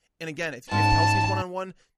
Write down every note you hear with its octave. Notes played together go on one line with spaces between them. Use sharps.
G#2 C#4 A5